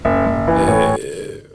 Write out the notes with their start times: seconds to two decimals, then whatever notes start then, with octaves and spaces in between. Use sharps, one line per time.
0.05 F#1 E5
0.26 F#1
0.47 E3
0.68 A2 C#5